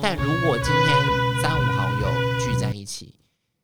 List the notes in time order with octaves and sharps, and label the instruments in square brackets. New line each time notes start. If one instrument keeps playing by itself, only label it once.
[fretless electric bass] C#2 B2 G#3 C#4 [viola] C#5
[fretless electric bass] C#2 B2 G#3 C#4 [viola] B4
[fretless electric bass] C#2 B2 G#3 C#4 [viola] B4
[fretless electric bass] C#2 B2 G#3 C#4
[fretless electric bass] C#2 B2 F#3 C#4 [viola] B4
[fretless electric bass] B2 F#3 C#4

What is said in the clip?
但如果今天三五好友聚在一起，